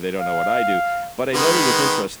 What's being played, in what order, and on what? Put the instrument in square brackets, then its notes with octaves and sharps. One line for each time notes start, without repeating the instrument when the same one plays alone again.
[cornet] F5
[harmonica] D#3 G#3 B3 [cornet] B4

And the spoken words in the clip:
They don't know what I do. But I noted with interest